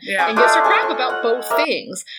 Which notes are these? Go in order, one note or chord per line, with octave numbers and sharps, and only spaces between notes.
G#5 D6 D#6
A3 D4 F4 D#5
A4 G#5
C#6
F#5
A#3 E5